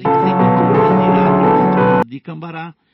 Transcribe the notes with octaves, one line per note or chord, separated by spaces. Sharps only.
C#2 A4
F#3
B2
C#2
G#4
D2 A4
F#3
C#3 G#4
D2
E2 A4
F#3
B2 B4